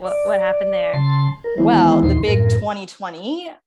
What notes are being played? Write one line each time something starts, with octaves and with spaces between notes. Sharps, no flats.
D5
C#3 A5 C6
A#4
D#3 E3 G#3 B3 E4 C5
D#2 A#2 E3 D#4 C6
F#2 A2 A#4